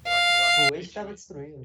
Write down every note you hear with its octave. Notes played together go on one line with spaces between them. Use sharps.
F5